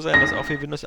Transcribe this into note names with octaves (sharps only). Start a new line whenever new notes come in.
A#6